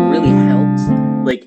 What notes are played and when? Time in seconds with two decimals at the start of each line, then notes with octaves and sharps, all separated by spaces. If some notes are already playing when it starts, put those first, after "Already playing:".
Already playing: F3 A3 C4
0.25 C3 G3 D4
0.87 D3 A3 C4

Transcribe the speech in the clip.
it really helped. Like,